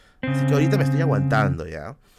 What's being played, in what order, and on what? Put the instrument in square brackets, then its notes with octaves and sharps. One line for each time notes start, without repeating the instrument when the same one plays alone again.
[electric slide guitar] C#3 C4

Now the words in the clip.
Así que ahorita me estoy aguantando ya.